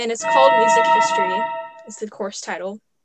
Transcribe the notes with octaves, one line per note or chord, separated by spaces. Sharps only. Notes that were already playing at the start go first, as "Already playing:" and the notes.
E5 A#5